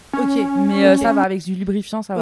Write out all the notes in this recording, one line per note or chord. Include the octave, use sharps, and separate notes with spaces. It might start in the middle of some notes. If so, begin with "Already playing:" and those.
C#4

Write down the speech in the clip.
Ok. Mais euh, ça va avec du lubrifiant, ça va.